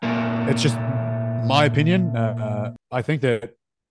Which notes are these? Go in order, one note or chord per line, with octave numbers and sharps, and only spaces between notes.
A#2 A3 A#3